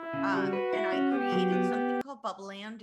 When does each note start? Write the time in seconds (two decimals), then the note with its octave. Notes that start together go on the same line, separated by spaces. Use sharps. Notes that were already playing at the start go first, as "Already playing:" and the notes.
Already playing: E4
0.14 C#3
0.33 G3 F#4
0.53 B4
0.73 E4
0.92 C#4
1.12 B3 G4
1.32 F#3
1.52 B3
1.72 B3